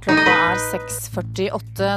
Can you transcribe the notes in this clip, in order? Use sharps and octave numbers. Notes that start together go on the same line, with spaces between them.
D#4
D#5
B4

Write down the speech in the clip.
Klokka er 6.48.